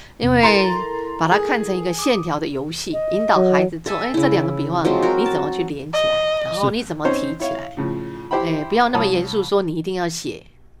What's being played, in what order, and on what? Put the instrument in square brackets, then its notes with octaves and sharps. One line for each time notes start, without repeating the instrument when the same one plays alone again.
[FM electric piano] E2 C3
[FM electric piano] E4 A4 A#4 [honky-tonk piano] A#5 C6 A6
[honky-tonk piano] G#4
[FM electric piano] D6 D#6
[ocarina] D#5
[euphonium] F#3
[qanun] A4 E5 G#5
C#3 E4
F3 F#3 G#3 C4
F#4 A#4
A5
[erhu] D#5
[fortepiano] C4 C#4 D#4 C5 C#5
E4 C#5 F5
A2 C#3 F3
E4 G4 C5 E5 G5 B5
C2 C#5 A5 B5 D#6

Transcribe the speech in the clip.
因为。把它看成一个线条的游戏，引导孩子做。哎，这两个笔画你怎么去连起来？然后你怎么提起来？哎，不要那么严肃，说你一定要写